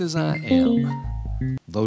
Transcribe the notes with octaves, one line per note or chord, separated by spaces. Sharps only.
D#3
C7
C4
A#3
C#3
A#5
A1
G#1
C3